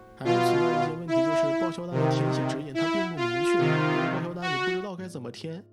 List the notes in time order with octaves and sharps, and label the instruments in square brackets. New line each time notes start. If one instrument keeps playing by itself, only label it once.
[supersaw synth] B2 F4
E4
C3 D#3
E4
F4
C3 D#3
F#4